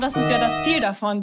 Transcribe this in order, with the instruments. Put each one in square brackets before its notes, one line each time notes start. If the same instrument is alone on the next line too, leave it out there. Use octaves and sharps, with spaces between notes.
[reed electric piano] D#3 F#5 D6 [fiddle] D#5 E5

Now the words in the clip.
das ist ja das Ziel davon.